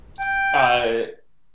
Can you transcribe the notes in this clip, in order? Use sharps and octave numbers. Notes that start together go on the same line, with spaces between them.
G5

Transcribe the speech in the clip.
uh,